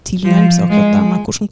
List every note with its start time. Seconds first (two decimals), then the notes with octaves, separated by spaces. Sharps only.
0.25 F3
0.70 G#3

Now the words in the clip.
tilnærme seg akkurat det med hvordan